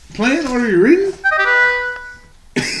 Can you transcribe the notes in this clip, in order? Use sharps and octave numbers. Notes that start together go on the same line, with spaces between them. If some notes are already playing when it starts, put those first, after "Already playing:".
G5
D#5
G4
B4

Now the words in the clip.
playing already written.